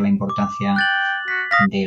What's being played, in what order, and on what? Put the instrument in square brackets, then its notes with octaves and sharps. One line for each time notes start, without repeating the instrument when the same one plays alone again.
[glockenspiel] D6
[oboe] G5 [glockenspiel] F#6 A6 F#7
[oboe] F#4 [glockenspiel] B6
[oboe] F5 [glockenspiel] D#6 A#6 B6